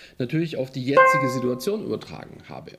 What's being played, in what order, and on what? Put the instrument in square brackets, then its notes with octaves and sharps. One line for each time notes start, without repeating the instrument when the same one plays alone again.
[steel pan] C5